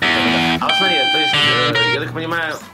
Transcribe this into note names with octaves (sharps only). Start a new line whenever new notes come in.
E2
G5
D3
A#4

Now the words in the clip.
Да-да-да. А вот смотри, то есть, э, я так понимаю,